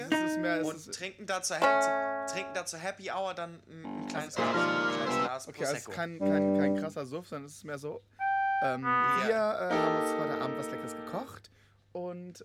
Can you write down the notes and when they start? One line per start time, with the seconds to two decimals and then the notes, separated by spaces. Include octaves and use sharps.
0.12 D#4
1.62 A3 C#4
3.84 G1
4.38 A#2 G#3 G#4 C5
4.54 D#2 F3 F4 A#4 D5 F6
5.07 G1 G2 G4 C5 E6
6.21 G2 G3
8.20 G5
8.84 B3
9.70 A#3 D#4 G4 A4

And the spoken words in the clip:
Also mehr, und trinken, da zur, trinken da zur Happy Hour dann ein, ein, kleines, Also- Glas, ein kleines Glas okay, also Prosecco. ist kein, kein, kein krasser Suff, sondern es ist mehr so, ähm, Ja. wir äh, haben uns heute Abend was Leckeres gekocht und